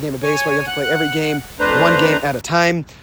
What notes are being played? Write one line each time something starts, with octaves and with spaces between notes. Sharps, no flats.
C#5 G#5
F#5 F#6
F2 A3 D4 B4 C5 A#5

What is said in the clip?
the game of baseball. You have to play every game one game at a time.